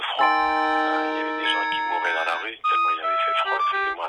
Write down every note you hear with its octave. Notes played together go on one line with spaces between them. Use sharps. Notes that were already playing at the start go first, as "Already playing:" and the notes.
D#4 A#4 G5 G#5 C6 E6 A6 D7
A#5 G#6 C#7
F#5 G6
D#6
E5
G4
D6
G4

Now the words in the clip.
froid. Hein, il y avait des gens qui mouraient dans la rue tellement il avait fait froid, il faisait moins